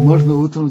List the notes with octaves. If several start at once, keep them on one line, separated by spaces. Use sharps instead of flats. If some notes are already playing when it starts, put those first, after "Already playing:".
Already playing: D3